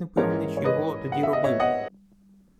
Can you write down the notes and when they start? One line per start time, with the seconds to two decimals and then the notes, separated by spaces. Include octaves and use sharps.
0.17 A#1 G#2 E3 G#3 C#4 A#4 C#5
0.57 C#5
0.64 B4 D#5
1.12 F#5
1.23 E5
1.33 D#5
1.44 C#5 E5
1.60 D#5 F#5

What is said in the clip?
не певний, чи його тоді робили.